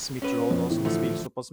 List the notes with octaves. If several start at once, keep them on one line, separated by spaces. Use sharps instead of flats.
C#4 B4
F2
A2 E3
D3 F3 A3